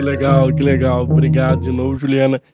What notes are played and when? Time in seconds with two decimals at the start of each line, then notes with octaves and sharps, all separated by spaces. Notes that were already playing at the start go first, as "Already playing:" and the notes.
Already playing: F2 C#5
0.27 C3 D#3
0.68 F2
1.08 C3 D#3
1.48 F2 A#4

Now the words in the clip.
legal, que legal. Obrigado de novo, Juliana.